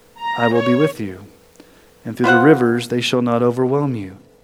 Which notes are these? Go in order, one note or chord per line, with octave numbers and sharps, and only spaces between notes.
A#5
C#5
B3 F4 C5 F#5